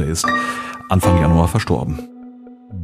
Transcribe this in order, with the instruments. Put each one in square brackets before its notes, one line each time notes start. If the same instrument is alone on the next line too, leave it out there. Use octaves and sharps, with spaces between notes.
[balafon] B3 D5 [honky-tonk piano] D6 A#6
[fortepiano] C4 [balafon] D#4 [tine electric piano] A5 C#6